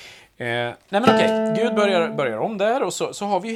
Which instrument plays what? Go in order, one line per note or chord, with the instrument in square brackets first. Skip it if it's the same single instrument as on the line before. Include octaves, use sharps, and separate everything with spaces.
[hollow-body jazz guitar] A3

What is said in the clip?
Eh, nej men okej, Gud börjar, börjar om där och så, så har vi ju